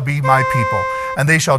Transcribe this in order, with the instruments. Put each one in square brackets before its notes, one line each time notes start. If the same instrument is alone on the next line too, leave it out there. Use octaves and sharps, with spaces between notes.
[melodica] C5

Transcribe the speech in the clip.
be my people. And they shall